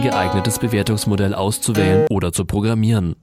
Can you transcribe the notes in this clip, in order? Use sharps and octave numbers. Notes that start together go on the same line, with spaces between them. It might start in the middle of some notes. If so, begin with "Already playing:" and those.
Already playing: C#4
B3
D#3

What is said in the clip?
geeignetes Bewertungsmodell auszuwählen oder zu programmieren.